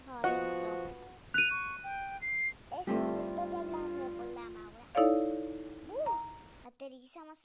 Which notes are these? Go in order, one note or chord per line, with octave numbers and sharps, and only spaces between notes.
F3 B3 F4 F#4 D#5 F#5
F#6 D#7 F7
C#6
G5
C7
G2 G3 A3 C4 F4 G4
D#4 E4 A4 C#5 D5 F5
A#5